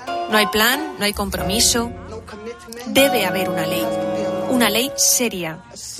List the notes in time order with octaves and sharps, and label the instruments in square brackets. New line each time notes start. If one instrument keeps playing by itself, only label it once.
[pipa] A#3 F4 D5 F5
G3 D4 F#5 C6
C#4
D4 E4 F#4 G4
[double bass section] G#1 F2 [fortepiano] F#3 C#5 F5
[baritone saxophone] G#2 [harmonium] E3 A3 G5 [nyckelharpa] C#5 [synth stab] F#5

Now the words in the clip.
No hay plan, no hay compromiso. Debe haber una ley. Una ley seria.